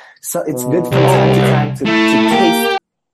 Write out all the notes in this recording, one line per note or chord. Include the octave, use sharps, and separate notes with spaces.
B2
C2 G3
A3 E4
A#3 G4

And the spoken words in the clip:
So it's good from oh, time okay. to time to, to taste